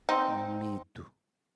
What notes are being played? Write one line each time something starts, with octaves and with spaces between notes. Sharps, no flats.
C4 D#4